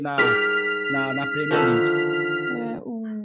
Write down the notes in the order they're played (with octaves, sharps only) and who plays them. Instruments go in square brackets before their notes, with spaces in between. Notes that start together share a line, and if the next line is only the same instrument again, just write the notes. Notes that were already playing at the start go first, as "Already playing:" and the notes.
[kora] G#2 G3 A#4 [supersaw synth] F6 B6
[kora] D3 D#3 F3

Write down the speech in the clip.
na, na, na Premier League. É, o,